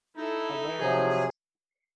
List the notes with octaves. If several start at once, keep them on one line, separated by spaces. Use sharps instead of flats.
D#4 E4 A4
C3 F3 F#3 G#4